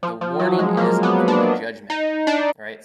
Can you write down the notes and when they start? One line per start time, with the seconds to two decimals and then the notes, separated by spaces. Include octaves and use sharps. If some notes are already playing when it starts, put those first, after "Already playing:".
0.03 F3
0.21 F3
0.40 F#3
0.59 G#3
0.77 A#3
1.03 B3
1.28 D4
1.90 D#4
2.27 D4